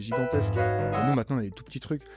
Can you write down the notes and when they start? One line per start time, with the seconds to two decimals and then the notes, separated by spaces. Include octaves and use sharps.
0.11 B4 E5 G5 B5
0.32 F2 G#2
0.55 F#4 B4 C#5 D#5 F5
0.78 G1
0.92 G#4 C#5 D#5 F#5 C6 E6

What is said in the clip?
gigantesques. Et nous, maintenant, on a des tout petits trucs.